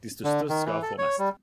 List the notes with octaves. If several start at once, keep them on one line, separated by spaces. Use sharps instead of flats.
D3
D#3
E3
A4
C#5
G3